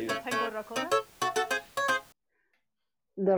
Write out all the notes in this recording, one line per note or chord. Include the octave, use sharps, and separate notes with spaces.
A3 C#4
A3 C#4
C4 D#4
A4 C#5
F#4 A4
F#4 A4
G#4 C5
C#5
G#4 C5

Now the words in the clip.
hear the tango rocola? The